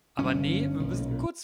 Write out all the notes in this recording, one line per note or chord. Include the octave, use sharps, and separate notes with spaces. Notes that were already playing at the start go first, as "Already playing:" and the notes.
G1 G2 D3 C#4
B1 A#2